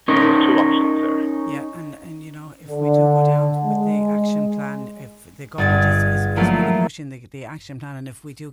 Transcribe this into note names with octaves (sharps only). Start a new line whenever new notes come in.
C#4 D#4 A#4
D3
G#3
G1 G#4 G#6 A6
F3 F#3 A3 A#3 E4 F4